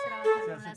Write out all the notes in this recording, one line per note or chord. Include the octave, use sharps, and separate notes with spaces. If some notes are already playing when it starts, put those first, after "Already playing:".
Already playing: C#5
A4